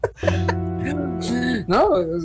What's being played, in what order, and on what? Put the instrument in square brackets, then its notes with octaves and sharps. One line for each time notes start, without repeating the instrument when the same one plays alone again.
[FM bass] F#2 [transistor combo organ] F3 E4 F#4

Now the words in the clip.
No,